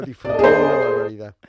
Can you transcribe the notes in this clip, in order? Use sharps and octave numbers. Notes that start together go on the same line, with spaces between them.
G#4 A4 C5 D5 D#5